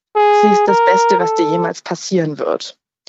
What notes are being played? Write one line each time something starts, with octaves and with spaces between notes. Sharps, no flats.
G#4
A#4
A4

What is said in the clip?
sie ist das Beste, was dir jemals passieren wird.